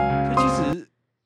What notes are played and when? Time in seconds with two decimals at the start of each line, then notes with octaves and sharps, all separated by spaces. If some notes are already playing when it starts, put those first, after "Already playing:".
Already playing: C#2 F#3 F5 G#5
0.10 C#3
0.37 C4 C6 D#6